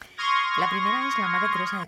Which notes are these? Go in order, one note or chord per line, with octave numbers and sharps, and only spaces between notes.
C6 C#6 D#6 F6 G#6 A#6